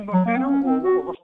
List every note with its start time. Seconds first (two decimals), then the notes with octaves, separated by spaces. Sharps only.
0.13 F#3
0.26 A#3
0.37 C4
0.48 C#4
0.66 C4
0.84 F#4